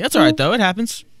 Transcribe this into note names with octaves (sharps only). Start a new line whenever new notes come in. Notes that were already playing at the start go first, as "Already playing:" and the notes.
D#4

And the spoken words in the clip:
That's all right though. It happens.